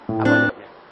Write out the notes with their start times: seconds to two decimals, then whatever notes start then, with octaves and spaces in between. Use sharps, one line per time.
0.09 A2
0.25 C4 D4